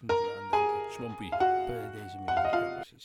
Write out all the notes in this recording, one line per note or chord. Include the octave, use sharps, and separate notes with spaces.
A#4 A#5
G#4 G#5
F5
F#4 F#5
F#5
F5
D#5
F4 F5